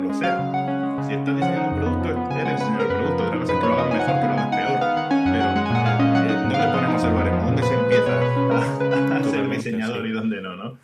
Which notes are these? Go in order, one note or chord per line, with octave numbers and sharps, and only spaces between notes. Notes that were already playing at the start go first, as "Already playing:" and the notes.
Already playing: C#4
G#3
F#3 F5
C#3
C#3 F#5
C#4
G#3
C#3
C#3
C#4
F3 F#5
D#4
F2
B3
F3
B3
C#3 G#5
G#3 F#5
C#3 B4
B3 A#4
F#2 B4
F3
F3 A#4
D#4
F#2 B4
A#3 C#5
F3 D#5
D#4 G#5
F#5
C#3 F5
B3
G#3 G#5
D#4 F#5
D#3 F#5
B3 F5
D#3 F#5
C#4 G#5
F#2 F#5
F#3 F#5
G#3 F#5
G#5
A#2 F#5
A#2 F5
C#4 D#5
F#3 F#5
D#4 F#5
G#2
F5
B3 F#5
F3 D#5
D#4
F2
B3
F3
A#2
A#2 B4
G#3
G#3 B4
B2 C#5
B2 B4
C#4
G#3 A#4
C#3
C#3 B4
B4
C#4
D#3
C#4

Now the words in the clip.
lo sea? Si estás diseñando un producto, eres diseñador de producto. Otra cosa es que lo hagas mejor, que lo hagas peor. Pero, eh, eh, ¿dónde ponemos el baremo? ¿Dónde se empieza a, ser diseñador y dónde no, no?